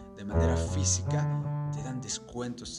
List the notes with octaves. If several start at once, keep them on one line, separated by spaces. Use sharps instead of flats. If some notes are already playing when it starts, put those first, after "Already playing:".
E2
F#2
D3
D3